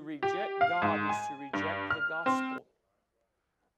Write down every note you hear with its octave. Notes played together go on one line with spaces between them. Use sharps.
G4
F5
G#2
G#5
G2
F6
C4